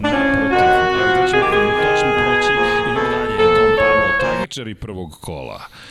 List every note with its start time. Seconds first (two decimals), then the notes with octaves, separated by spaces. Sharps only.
0.03 D4
0.11 A2 F3 C#4
0.51 C3 D#3 F#4
0.93 C3 F3
1.33 C3 D#3 G#4
1.43 G4
1.52 G#4
1.74 C3 D#3
2.15 B2
2.56 A#2 F3
2.96 B2 A4
3.38 A#2 F3 A4
3.78 A2 F3 C#5
4.18 A#2 F3 C5